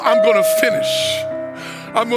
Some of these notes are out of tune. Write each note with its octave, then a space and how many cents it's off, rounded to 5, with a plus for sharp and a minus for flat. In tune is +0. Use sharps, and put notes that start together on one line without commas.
D#5 +40